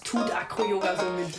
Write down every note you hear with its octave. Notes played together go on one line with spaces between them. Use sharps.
F4 C#5 D#5
F#3 A4 A#5
D#4 E4 A#4
G#3 D#4 A#4 C#5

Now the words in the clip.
tut Acro-Yoga so mit